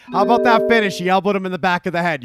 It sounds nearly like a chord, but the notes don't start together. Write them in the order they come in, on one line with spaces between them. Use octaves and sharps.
B3 G4 D#5 A4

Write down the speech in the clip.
How about that finish? He elbowed him in the back of the head.